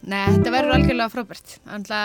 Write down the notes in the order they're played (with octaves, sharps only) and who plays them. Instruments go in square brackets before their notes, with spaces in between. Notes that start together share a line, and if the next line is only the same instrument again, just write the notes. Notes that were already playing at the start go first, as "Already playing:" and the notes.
[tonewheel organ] G2 E3 G3 [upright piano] G4
[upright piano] E4
D4
[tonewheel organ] D2 D3 G3 [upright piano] E4